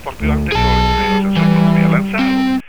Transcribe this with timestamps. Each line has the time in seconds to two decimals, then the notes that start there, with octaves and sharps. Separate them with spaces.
0.21 D2
0.52 B1 G#4 A5
1.02 G3
1.36 E3
2.19 C4